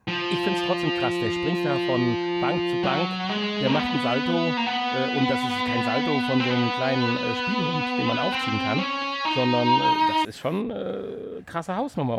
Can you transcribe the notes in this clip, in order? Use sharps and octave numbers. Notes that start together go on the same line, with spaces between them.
F3
F#3
G#3
A#3
B3
A#3
B3
C4
B3
C4
C#4
D#4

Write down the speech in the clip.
ich finde es trotzdem krass. Der springt da von Bank zu Bank, der macht ein Salto äh, und das ist kein Salto von so einem kleinen äh, Spielhund, den man aufziehen kann, sondern äh, das ist schon äh, krasse Hausnummer.